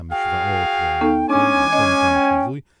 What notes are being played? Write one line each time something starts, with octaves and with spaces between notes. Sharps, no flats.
F#4 G#4 F5 G5
B3 D#4 A4
G#3 C#4 D4 G#5 D6
C#4 D#5
G5